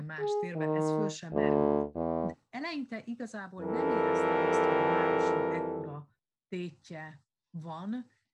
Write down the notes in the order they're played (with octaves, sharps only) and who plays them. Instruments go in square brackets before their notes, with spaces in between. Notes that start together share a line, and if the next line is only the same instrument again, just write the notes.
[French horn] G#4
D#3
D2
E2
[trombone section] F2 E3 G3 A4 A#4